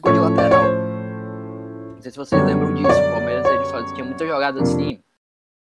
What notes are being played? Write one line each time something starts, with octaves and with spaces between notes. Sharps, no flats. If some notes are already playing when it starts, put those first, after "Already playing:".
A2 F3 A3 C#4 C#5
D5
C#5
C5
F#2 D3 G3 B3 C#5
C#5
D5
C#5
F2 C3 F3 A#3 D4